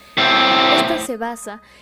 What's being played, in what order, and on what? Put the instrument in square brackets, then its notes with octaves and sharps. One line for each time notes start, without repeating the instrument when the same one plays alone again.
[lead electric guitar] A2 C4